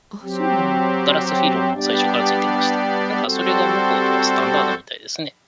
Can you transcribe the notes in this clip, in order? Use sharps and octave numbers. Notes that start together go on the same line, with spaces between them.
F#3 C4 G4
G3 B3 D4 G4 D5
G3 C4 F#4 A4 C5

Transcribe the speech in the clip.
あそうなの？ガラスフィルムも最初からついてました。なんかそれが向こうではスタンダードみたいですね。